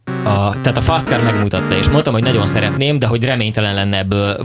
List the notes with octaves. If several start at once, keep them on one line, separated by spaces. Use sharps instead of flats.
C3 F#3
C3
G#3 A3 B3 D#4 E4 A#4
D3 G#3 A#3
G2 C#3 F3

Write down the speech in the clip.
a, tehát a Fastcar megmutatta, és mondtam, hogy nagyon szeretném, de hogy reménytelen lenne ebből